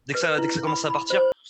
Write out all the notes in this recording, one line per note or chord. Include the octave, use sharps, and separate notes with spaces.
B4
E4
B5
B5
C5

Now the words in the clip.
Dès que ça dès que ça commence à partir,